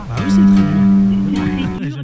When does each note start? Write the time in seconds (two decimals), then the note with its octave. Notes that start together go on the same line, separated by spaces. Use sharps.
0.17 G2
0.57 G2
1.36 F#2